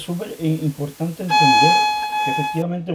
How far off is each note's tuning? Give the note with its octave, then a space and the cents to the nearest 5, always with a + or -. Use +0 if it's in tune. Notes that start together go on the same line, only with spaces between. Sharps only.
G#5 +30
G#5 +35